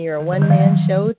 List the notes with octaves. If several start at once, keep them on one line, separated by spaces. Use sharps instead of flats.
D#3
D3
D#3
F3
F#3